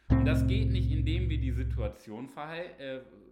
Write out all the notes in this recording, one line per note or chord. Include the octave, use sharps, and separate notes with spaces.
C2 A2 C4